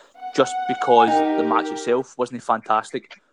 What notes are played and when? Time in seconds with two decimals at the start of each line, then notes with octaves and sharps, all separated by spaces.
0.18 F#5
1.08 D#4 G4 A#4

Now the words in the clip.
just because the match itself wasn't fantastic.